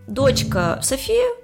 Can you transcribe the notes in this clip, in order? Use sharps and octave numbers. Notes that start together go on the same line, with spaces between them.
D#1 G#1 D2 C#3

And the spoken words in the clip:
Дочка София